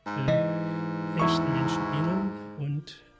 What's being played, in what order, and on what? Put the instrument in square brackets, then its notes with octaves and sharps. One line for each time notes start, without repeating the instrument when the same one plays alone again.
[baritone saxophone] G#2
[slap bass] E3 [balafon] D#5
[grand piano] E2 E4 C#6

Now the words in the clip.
äh, echten Menschen ähneln. Und